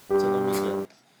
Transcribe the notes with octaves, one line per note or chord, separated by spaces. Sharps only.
G2 G4